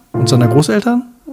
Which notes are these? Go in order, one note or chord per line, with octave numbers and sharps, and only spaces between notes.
A2 F4
F4